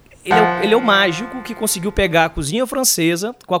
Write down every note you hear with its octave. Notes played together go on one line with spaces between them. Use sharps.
F3 F#5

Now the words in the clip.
ele é, o, ele é o mágico que conseguiu pegar a cozinha francesa com a